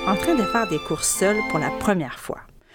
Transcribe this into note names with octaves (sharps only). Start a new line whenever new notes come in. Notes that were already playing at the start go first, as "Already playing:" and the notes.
Already playing: C4 F4 A4 D6
E6
D6
A3 C4 G4 C6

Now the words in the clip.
en train de faire des courses seuls pour la première fois.